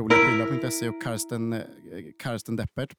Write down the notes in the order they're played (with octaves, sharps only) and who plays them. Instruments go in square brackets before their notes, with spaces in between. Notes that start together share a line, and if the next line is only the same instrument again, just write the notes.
[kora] E4 A#4